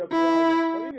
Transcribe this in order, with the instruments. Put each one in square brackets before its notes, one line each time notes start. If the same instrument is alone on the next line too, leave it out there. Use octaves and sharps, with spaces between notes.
[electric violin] E4